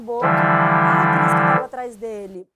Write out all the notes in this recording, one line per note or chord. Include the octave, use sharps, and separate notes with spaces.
D3 E3 F3 G3 E4